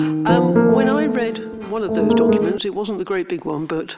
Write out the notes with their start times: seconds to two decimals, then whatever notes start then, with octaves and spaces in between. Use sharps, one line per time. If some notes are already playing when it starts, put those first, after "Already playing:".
Already playing: D#3
0.29 F3
0.55 A#3
0.69 A3
1.89 A3
1.99 G#3
2.10 A#3
2.19 A3
2.29 G#3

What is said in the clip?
Um, when I read one of those documents, it wasn't the great big one, but